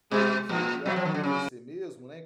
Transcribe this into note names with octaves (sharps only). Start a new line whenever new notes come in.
B2 G#3
A#2 F3
B2 F#3
F3
D#3
D3
C#3